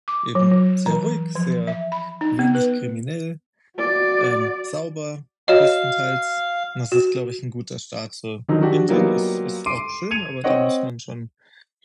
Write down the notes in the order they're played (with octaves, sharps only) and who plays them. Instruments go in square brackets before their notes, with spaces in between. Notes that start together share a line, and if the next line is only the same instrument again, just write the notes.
[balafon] D6
F#3
F#3
E3
F3
E5
B5
D#4
B3
B4
[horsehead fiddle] F#4 D5
[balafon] F#4 C#5 D#5 [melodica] F5
[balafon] F#4
[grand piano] D3 D#3 F3 F#3 D#4
D4 F#4 G4
F#3 G3 A#3 B3 D#4 F4
C6 D6 C7 D7 D#7
G#6 C#7 D#7 F7
C4 C#5 D#5 F#5